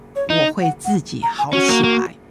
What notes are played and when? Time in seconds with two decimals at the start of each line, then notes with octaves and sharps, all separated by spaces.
0.15 C#5
0.30 D#4
0.37 D#5
0.61 F#5
0.85 F#5
1.23 A#5
1.38 G#5
1.53 C#4 F#4
1.69 A#3
1.84 A#3